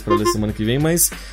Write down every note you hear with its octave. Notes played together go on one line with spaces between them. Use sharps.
F4
F4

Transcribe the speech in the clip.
para ler semana que vem, mas